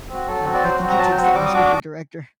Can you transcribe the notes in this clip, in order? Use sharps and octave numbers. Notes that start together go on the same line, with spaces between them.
C4 F#4
F#3 A4
C4 F#4
D5
F#3 C5
C4 F#4
A#5
F#3 A5
G5
C4 F#4
F#5
G3 D6
D#6
D4 F#4 D6